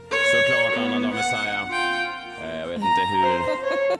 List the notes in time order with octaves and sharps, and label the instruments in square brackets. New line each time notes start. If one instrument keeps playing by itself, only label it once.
[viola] C#5
B3
F#5
F4 G5
[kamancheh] A#5
C5
C#5